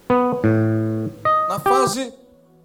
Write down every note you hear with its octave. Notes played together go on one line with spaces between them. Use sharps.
B3
A2
D#5
G4